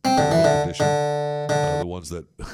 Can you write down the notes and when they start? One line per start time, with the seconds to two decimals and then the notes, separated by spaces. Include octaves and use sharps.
0.05 C4
0.18 D3
0.32 E3
0.44 D3
0.80 D3
1.49 D3